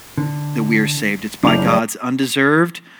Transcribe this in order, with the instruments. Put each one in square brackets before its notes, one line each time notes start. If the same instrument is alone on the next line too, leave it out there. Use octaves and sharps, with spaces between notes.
[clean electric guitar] D3
[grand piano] F#1 F7 [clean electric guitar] D4 E4 G4
[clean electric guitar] G3 G#4 D5